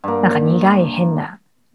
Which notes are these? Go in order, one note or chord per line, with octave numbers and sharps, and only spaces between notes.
G2 A#3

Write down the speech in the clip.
なんか苦い変な